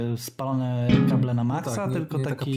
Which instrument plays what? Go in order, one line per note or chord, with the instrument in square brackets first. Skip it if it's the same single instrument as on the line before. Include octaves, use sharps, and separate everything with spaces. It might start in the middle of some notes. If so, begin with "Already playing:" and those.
[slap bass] C#3 G#3 B3 [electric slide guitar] F3 C4 G#4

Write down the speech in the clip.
spalone kable na maksa, tak, nie, tylko nie taki...